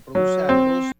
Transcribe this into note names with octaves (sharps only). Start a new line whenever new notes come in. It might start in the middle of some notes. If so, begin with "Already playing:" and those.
F#3
C4